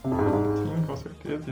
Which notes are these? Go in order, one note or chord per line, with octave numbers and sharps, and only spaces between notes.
C3
F2
G#2
G2
G#2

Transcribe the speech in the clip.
Sim, com certeza.